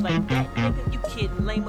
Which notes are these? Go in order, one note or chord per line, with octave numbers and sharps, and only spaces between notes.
E3
C3
A#2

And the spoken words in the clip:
like that nigga, you kidding. Lame